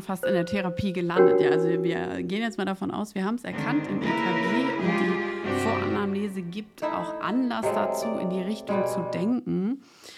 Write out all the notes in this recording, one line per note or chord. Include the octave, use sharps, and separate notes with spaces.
C5
C#4 D4 F#4 G4 A#4 C#5
D3 D#3 G#3 C4 D4
C#3 A#3 E4 A#4 B4
G3 G#3 F4 G4 G#4
G2 C3 D4 F#4 G4
A3 D#4 E4 E5
E5
C3 F#3 G#3 A3
D5
B2 G3 G#3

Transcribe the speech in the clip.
fast in der Therapie gelandet. Ja, also wir gehen jetzt mal davon aus, wir haben es erkannt im EKG und die Voranamnese gibt auch Anlass dazu, in die Richtung zu denken.